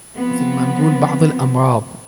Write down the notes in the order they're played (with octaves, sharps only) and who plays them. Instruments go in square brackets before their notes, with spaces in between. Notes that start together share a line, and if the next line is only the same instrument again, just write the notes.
[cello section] F3 B3 C4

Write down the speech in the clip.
مثل ما نقول بعض الأمراض